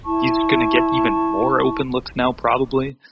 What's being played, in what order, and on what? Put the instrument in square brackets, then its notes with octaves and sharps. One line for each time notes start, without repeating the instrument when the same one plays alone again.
[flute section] E4 A5 C#6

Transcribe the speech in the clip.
He's going to get even more open looks now, probably.